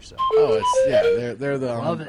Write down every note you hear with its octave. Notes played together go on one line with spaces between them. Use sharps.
C6
A4
A4
B5
C5
D#5
A#4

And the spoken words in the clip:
So Oh, it's yeah. They're they're the Love um, it.